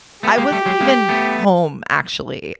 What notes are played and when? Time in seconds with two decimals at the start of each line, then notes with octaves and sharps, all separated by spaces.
0.23 A3 B3 G4
0.38 G#3 A#3
0.52 G3 A3
0.66 F#3 G#3
0.80 G#3 A#3
1.09 A3 B3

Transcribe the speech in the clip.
I wasn't even home, actually.